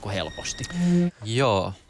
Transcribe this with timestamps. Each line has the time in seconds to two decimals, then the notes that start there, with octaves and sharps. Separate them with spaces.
0.18 A#6
0.69 F3